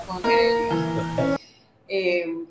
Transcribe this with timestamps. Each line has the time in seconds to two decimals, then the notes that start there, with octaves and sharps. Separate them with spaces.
0.24 A#3 A#4 A#5
0.70 E3
1.18 C#4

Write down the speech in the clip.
Con el eh,